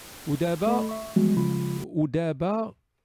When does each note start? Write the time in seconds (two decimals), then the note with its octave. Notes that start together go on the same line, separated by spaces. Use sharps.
0.66 A3 A4 D#5 B5
0.89 E5 C#6
1.16 E3 F3 G3 G#3 B3 F#4
1.37 C#3 F3 G#3 F4 B5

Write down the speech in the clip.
ودابا ودابا